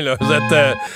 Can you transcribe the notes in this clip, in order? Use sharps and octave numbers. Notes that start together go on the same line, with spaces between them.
A#2 A3 C5 G#5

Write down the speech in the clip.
là. Vous êtes euh,